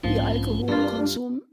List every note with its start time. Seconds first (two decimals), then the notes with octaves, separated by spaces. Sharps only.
0.03 B1 G#2 F3 A#3 C4 C#4
0.68 G2 C4 D4 F4 A#4 B4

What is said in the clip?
Ihr Alkoholkonsum